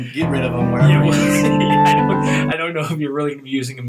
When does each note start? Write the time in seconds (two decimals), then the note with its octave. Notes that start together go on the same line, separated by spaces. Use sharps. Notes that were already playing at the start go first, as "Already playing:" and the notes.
0.21 E1
0.61 G3
0.80 D3
1.22 C5
1.43 A4
1.70 A5
1.98 B3
2.12 C4
2.27 C#5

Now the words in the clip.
him, get rid of him wherever Yeah, he is. well, yeah, I don't, I don't know if you're really going to be using him